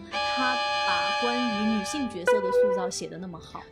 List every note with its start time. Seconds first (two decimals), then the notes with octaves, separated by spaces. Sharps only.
0.12 D5 G#5 G6
2.27 B4